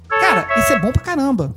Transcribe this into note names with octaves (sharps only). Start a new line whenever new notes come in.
A4 C#5
C#5 E5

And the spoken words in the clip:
Cara, isso é bom pra caramba.